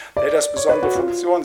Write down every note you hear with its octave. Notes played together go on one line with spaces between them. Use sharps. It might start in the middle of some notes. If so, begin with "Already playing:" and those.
D5
C#5
B4
F#4
F4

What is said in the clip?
der das besondere Funktionen.